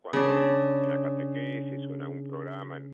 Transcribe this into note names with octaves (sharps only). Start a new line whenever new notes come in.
C#3 D4